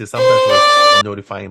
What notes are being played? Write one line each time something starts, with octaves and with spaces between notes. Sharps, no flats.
C5
D5